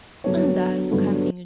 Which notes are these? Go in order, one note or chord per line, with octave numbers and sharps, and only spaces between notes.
G2 D3 F#3 B3 D4 C#5
G2 D3 F#3 B3 D4